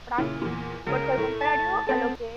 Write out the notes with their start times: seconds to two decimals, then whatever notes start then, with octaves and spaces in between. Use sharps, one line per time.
0.18 A#2 C#3 E4
0.42 E2 A#2
0.86 C#2 C#3 A#4
1.17 A2 A3
1.41 A5
1.87 B3 C4 A4 A5